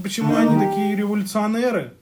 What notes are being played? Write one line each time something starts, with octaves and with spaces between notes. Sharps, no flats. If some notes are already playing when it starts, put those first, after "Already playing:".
D3
D#4
A#3
D#3
G4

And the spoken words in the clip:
почему они такие революционеры?